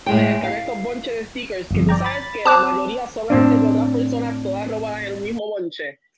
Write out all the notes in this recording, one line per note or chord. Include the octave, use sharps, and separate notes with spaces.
A2 G#3 G5
F5
G1 F2
D5 G5 A#5
B5 A6
C4 A5 D6 F#6
A2 C4 D4